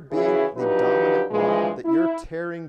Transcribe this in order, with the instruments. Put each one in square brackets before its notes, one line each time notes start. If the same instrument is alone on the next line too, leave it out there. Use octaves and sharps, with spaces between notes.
[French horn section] C#3 E3 C#4 E4 F#4 G#4
F3 F#3 D4 D#4 G4 B4
G2 E3 F3 G#3
E4